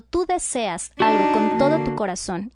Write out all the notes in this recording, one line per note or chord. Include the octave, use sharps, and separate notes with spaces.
D4 D#4 F#4 A5
D3 A#3